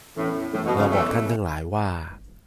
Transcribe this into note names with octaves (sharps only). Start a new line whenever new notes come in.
E2 A2 E3 C#4 A4
F#2 A2 E3 A3
B2
C#3
B2 E3 A3 B3 A4 E5